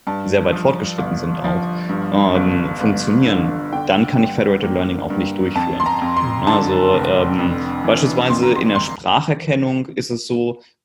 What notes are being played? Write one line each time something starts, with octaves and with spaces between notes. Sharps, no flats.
G2 A5
F3
G1
F3
G2
G1
G1
D3
D3 G5
G2
A#3
G2
F2 A5
C6
A#5
F2
C6
D3 A5
F1
F2
E3
F2 C6
A#5
C6
C6